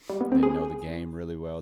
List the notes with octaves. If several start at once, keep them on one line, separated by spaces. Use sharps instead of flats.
G3
B3
C4
G#4